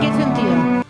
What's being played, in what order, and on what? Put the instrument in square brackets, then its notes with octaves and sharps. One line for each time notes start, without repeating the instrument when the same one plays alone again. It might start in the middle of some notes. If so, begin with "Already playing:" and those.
Already playing: [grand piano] F#2 D3 [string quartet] A3
[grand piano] G#1
[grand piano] B2 [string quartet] B3
[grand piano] F#3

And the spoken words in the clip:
qué sentido?